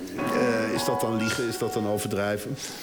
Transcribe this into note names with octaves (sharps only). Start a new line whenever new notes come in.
D#2 G#2 B3 C#5 C#6 D#7
C#5 F#5 G#5 B5 C#6
F6 E7 G7
F#4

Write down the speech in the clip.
Eh, is dat dan liegen? Is dat dan overdrijven?